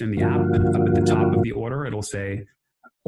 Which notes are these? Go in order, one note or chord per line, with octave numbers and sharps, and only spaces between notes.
G2 D3 F3 A#3 F4 F#4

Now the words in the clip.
in the app, up at the top of the order, it'll say